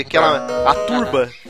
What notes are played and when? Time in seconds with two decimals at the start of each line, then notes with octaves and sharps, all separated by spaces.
0.21 B2 C#5
0.49 D#4 B4
0.75 G#3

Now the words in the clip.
Aquela. a turba,